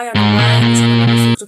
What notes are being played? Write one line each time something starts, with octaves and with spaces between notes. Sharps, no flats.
G#2
A#2
A#2
A#2